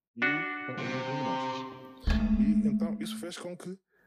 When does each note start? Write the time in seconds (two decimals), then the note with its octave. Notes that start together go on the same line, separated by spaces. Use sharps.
0.22 D4 F#4
0.78 C3
2.07 G#3 A3